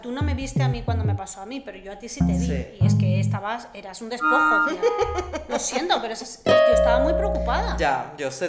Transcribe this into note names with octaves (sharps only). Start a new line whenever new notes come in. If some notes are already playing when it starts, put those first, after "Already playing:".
E2
D#1
C3
E1
F2
G2
D2 F3 C4
A2 D#3 G3 G#3
D#4 D#6 F6
G#4
C#5 D#5 E5
A#1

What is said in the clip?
tú no me viste a mí cuando me pasó a mí, pero yo a ti sí te vi. Sí. Y es que estabas, eras un despojo, tía. Lo siento, pero es- yo estaba muy preocupada. Ya, yo sé,